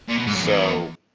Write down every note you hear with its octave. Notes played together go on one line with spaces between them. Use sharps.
A#2
B2
G#2
F#2
E2